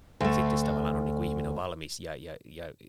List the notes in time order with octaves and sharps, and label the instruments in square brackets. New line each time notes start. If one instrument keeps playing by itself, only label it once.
[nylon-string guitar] D2 A3